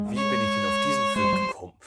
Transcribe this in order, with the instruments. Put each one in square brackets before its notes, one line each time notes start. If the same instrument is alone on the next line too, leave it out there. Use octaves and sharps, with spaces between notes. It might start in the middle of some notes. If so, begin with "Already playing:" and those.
Already playing: [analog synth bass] G#3
[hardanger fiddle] C#5
[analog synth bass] A3 [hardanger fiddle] C5
[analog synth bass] G#3
G3